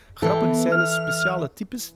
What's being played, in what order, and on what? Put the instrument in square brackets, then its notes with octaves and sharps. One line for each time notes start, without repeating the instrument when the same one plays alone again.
[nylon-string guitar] E3 A4 [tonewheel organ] G5
[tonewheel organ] B3
F6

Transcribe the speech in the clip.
Grappige scènes, speciale types.